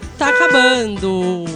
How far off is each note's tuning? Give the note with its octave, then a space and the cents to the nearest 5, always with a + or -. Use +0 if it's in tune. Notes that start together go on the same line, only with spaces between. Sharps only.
B4 +10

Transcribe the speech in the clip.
tá acabando.